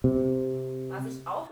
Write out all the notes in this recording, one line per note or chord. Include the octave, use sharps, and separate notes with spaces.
C3